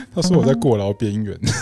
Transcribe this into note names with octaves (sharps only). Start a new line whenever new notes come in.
F#3
F3
A#3